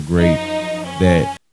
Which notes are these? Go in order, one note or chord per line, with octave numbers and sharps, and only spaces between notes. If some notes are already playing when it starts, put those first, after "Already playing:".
F#2 F3 D#4
C#4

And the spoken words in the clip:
great, that